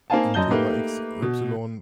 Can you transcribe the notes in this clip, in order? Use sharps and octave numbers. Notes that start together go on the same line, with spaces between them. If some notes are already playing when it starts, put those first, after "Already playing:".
A#3 C4 D#4 F5 G#5 A5
F#2 D#5 A5 G6 G7
A3 A#3 D#4 G4 B4
B2